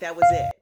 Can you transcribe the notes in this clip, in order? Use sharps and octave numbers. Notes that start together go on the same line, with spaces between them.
F5